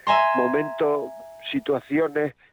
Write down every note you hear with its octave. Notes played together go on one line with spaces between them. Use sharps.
E5 G#5 A#5 C6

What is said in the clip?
momentos, situaciones